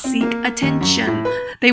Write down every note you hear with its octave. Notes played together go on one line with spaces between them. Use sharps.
C4
A#3
D#2
F#2
A2
B4